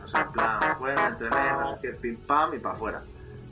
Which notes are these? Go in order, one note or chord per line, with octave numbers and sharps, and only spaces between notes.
D#3 F#3
C#3 E3
D#3 F#3
E3 G#3
C#3 E3